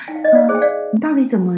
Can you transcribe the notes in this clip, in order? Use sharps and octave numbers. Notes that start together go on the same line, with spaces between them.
D#4 G5
F5
D#5 G5
D5 F5
G#4 C5
G5
D5 F5